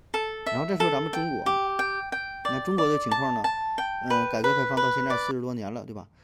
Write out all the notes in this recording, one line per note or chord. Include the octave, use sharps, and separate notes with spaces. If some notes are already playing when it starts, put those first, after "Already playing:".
A4
E5
A4
G5
G4
G5
G5
D5
D5
A5
A5
G5
B4
B4
B4
D5